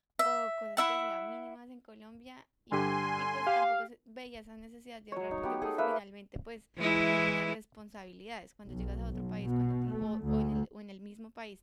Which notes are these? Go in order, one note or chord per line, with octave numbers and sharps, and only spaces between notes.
E5
E4 E5 F#5
G2 D3 G4 G#5 C6
G4 F5
F#3 C#5
D#4
B3 G4
B3 D#4 G#4 A4
A#3 B4 E5
E3 G#3 E4
B1
B1
B2
A3
D2